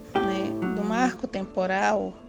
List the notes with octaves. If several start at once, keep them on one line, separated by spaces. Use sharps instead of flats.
A2 G4
F#3